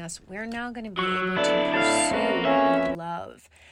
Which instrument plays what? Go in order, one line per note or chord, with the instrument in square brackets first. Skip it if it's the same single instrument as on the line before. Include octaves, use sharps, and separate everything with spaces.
[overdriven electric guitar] F#3 [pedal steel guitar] C#6 E6
[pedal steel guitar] B3 A4 [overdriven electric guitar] D4 E4 [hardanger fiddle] D5
[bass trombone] A2 [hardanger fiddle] F5 [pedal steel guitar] A5 B5 F6
[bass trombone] F#2 [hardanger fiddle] A#3 F#4 [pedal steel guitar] C4 A4 B4
[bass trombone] C#4 [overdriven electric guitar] E5